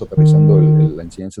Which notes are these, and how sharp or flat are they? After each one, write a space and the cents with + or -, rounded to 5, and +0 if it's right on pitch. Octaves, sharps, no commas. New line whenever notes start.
D#3 -25